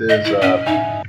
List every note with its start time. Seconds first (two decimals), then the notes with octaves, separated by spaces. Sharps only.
0.09 D#5
0.25 E4
0.42 C#4 D#5 F#5
0.67 D#4 E5 G#5